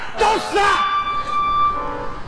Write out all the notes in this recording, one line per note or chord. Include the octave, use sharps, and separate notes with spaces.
A3 C4 C5 D#5 E5 F#5
D6
D6
C#4 D4 A4 B4 C#5 C6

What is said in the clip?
找死啊！